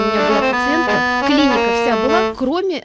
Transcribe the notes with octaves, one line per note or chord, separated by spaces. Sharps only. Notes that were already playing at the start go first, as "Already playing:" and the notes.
Already playing: A3
D4
C#4
C4
B3
G#3 B3
C#4
D4
C#4
B3
A#3
A3
A3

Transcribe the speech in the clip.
у меня была пациентка, клиника вся была, кроме